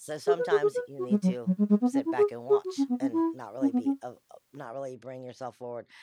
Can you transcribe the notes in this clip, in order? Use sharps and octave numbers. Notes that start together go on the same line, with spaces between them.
G#4
B4
G#4
G#4
B4
F#4
G#3
F#3
F#3
G#3
G#3
B3
C#4
E4
G#4
G#4
F#4
C#4
B3
C#4
E4
C#4
B3
C#4